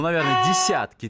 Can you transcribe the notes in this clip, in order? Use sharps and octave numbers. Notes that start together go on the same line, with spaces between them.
F#4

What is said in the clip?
наверное, десятки